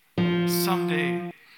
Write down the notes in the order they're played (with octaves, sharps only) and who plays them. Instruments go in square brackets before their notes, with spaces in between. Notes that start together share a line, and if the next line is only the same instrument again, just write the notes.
[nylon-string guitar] F3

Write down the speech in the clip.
someday.